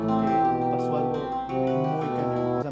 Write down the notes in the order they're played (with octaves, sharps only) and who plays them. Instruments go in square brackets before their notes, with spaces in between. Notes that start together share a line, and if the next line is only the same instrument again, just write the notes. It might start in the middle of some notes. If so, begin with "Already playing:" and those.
Already playing: [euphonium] A2 [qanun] E3 A3
[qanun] C4
G4
[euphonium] B2 [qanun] G4
[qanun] G4
A3
G4
C4
C4
[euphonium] C3 [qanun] F#3
[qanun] B4
G4
[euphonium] B2 [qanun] A3
[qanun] E4
E4